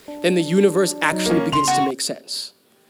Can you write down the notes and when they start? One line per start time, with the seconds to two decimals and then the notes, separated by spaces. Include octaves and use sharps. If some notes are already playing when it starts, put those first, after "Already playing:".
0.08 D4
1.12 F#3 D#4
1.26 A#3 C#4
1.52 C#3 C6 F7
1.68 F#4